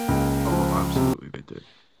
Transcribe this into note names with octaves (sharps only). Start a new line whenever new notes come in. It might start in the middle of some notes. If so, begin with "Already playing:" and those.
Already playing: A#3 G5
C#2
F3
C3